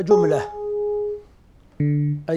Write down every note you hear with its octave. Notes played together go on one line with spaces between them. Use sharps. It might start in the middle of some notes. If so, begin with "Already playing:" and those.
G#4
D3